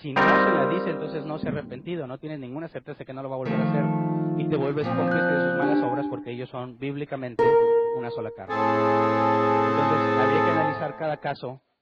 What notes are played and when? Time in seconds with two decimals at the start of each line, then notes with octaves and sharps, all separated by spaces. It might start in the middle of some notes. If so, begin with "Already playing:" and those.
0.16 G3 C4 D#4 F4 A#4 A#5
3.45 D#3 F3 A3
4.82 A#2 F3 C4
5.08 F#6 G6
5.62 D4 G4 G#5
7.39 A#4
8.49 A2 C4 G#4 A4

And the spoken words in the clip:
Si no se la dice, entonces no se ha arrepentido, no tienes ninguna certeza de que no lo va a volver a hacer y te vuelves cómplice de sus malas obras porque ellos son bíblicamente una sola carne. Entonces, habría que analizar cada caso